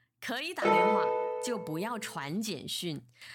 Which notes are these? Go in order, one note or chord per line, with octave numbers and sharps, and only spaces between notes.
A4 B4 D#5